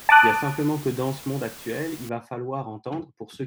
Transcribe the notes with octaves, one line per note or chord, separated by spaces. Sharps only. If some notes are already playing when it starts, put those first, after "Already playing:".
A5 D6 D#6 F#6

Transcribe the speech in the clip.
Il y a simplement que dans ce monde actuel, il va falloir entendre, pour ceux